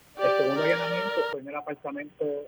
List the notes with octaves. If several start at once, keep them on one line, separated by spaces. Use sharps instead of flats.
G4 D5
A#4